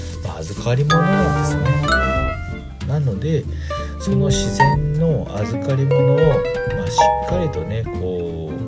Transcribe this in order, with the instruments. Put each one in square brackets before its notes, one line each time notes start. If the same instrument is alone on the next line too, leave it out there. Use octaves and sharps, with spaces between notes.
[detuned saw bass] D3 [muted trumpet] G4 [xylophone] D#6 G#6
[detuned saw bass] C2 [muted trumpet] E5 [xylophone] E6 F#6
[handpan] G3
[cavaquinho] A#5
[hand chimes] B4
[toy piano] D#5 G#5 A#5